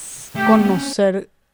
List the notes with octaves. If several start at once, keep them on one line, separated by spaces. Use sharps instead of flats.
A3 G4
A3
B3
C#4